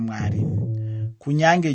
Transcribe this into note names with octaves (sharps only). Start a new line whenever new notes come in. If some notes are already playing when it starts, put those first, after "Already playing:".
F#2
G#2
D3
G2
A2